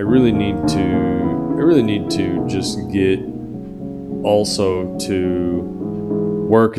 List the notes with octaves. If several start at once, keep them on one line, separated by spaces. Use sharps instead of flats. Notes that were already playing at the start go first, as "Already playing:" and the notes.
D#2 D#3 A#3
D#2 D#3 A#3
D#2 D#3 A#3
D#2 D#3 A#3
C#3 E3 B3 E4
C#3 E3 B3 E4
C#3 E3 B3 E4
C#3 E3 B3 E4
C#2 B2 A#3 D#4
C#2 B2 A#3 D#4
C#2 B2 A#3 D#4
C#2 B2 A#3 D#4
C#2 C#3 F#3
C#2 C#3 F#3
C#2 C#3 F#3
C#2 C#3 F#3
G#2 F#3 C#4
G#2 F#3 C#4
G#2 F#3 C#4
G#2 F#3 C#4
G#2 E3 G#3
G#2 E3 G#3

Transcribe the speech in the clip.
really need to. I really need to just get also to work